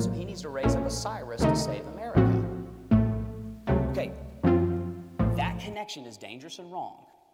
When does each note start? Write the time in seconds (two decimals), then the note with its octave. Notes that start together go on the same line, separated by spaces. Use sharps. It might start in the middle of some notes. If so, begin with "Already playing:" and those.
Already playing: A#1 A2 F#3 A#3 F4
0.63 A#1 A#2 A3 C#4
1.39 C#2 C3 D#3 A3 D#4
2.15 A#1 A2 F3 C4 F#4
2.91 A#1 A2 A3
3.67 C#2 C3 F#3 A3
4.44 F#2 F3 C4 F4
5.19 A#1 A2 F3